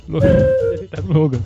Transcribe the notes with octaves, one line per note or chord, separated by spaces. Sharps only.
C#5
C5
A#4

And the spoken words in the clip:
Hum. Podia ter entrado o Logan.